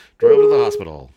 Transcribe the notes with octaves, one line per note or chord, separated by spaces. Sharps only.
A#4
A4
G#4